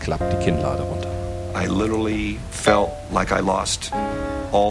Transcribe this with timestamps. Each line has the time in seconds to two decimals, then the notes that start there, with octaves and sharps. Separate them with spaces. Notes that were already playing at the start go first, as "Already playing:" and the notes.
0.20 F#2 F4 C5 D#5 F5
2.66 D5 F#5
3.92 G2 G#3 C#4 D#4 G#5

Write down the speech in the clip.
klappt die Kinnlade runter. I literally felt like I lost all